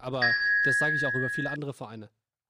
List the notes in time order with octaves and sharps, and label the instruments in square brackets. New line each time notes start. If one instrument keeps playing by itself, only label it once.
[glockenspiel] G#6 A#6